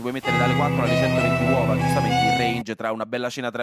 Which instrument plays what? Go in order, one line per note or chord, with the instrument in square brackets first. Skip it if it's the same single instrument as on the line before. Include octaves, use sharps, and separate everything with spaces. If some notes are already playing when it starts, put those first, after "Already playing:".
[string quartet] E2 C3 E3 G#4
D#5
E5
G#5
F#5